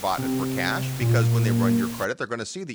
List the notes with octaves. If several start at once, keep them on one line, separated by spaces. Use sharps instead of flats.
C3
A#2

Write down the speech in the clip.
bought it for cash because when they run your credit, they're going to see that